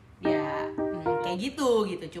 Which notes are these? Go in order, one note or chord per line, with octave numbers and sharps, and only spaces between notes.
D#4 G4
D#4 G4
F4 A#4